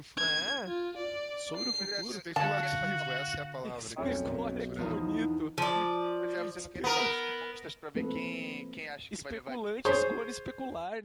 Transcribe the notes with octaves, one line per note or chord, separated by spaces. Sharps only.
G#6
F4
D5
C7
D3 F#4 F5 A5
B1 F2 A3 C#4
E2 F3 D#4
F3 D5
B3 A#4
F3 A3 A#3 C4 A4 B4
G#4 C5 C#5